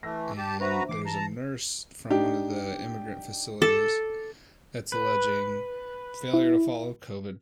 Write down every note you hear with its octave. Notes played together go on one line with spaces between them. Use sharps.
E3 A3 E6 A#6
G4 A5
D4 F#4 B4 C5 E5 A#5
E3 D6 C7
A5 A#5
D4 D#4 G4
A4 D6
B4
E4